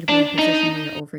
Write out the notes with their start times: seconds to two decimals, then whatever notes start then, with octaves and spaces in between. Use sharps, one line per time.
0.09 D4
0.39 D#4